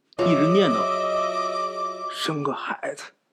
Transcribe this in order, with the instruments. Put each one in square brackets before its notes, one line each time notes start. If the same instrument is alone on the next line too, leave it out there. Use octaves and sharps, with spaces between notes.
[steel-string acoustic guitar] F#3 [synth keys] F4 G#4 [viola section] D#5 E5 [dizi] D6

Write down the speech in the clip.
一直念叨着：“生个孩子，